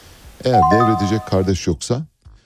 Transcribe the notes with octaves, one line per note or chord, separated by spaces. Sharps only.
F#5
C6
D#5
D#6